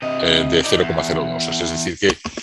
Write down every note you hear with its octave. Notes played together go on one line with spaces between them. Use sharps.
C3 D#5
D#4 D5
E2